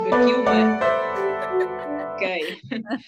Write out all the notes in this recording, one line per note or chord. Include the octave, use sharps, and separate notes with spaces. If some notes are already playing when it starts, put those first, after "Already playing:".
Already playing: A4
B3 B4 D5
A3 D5 F#5
C5 E5
G4
F#4
D4